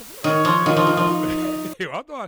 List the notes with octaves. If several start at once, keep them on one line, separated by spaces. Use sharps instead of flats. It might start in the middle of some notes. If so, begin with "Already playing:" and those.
D#3 C#5
F3
D#3 F4
F3
D#3
F3
D#4